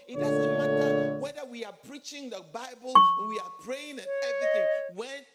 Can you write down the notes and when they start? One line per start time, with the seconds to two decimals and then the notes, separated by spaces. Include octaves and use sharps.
0.16 A#1 D3 A3 C#5
2.95 C#6
4.05 C#5
4.41 D#5